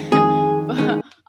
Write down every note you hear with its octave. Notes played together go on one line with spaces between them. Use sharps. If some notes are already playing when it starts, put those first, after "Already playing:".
Already playing: F2 D#3 G#3
F2 D#3 G#3 G#4
D#3 G#3 C#4